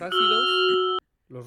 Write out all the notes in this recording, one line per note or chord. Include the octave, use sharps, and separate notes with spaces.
F#4 E6 F6 F#7 G7